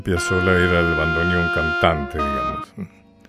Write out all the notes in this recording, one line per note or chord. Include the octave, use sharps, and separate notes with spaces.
F4
D#4